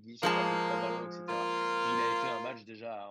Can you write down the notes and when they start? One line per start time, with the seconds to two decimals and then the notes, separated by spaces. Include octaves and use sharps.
0.23 F3 G#3 A#3 A5
1.29 A#3 F4